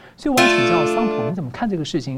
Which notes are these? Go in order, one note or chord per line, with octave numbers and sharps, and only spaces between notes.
A3 D4 F4